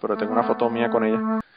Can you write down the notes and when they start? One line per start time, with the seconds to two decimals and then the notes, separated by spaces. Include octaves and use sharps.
0.14 A3
0.28 B3
0.41 A3
0.69 A3